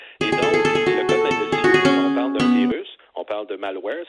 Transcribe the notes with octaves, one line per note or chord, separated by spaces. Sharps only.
G#4
G#4
A4
G#4
A4
G#4
F#4
A4
A4
G#4
F#4
G#4
C#4
B3